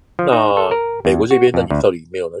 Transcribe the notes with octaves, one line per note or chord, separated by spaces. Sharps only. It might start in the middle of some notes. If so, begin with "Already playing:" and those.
F3
D#4
A4
A#4
E2
F#4
F2
D2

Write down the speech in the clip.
那美国这边，那你到底没有呢？